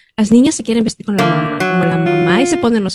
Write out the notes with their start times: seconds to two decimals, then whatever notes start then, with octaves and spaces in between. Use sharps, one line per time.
1.18 D3 A3 A#3
1.60 F#3
2.06 F4